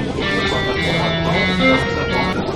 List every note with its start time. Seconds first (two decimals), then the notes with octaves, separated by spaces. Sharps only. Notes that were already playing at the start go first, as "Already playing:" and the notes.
0.22 G3
0.45 G4
0.77 E3
1.34 F#3
1.60 C4
1.73 A#4
2.11 F#3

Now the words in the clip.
mundo busca uma transformação, elas transformam dessa